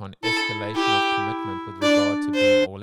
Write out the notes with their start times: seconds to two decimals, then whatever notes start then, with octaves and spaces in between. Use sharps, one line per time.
0.23 E4 A4
0.76 E4 G4
1.81 D4 D5
2.35 C5